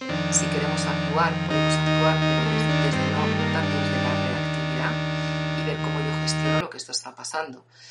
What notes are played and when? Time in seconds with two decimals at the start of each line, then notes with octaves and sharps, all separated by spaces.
0.01 C4
0.09 F2 D#3 D4
1.50 D#2 D#3 D#4
1.87 D#4
2.22 D#4
2.38 A#3
2.45 A3
2.69 D4
2.92 G2 D#3 C4
3.16 A3
3.39 A#3
3.63 D4
4.33 D#2 D#3
5.74 D#2 D#3
6.45 D#4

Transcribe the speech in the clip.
Si queremos actuar, podemos actuar, pero desde, desde no, no tanto desde la reactividad y ver cómo yo gestiono lo que esto está pasando.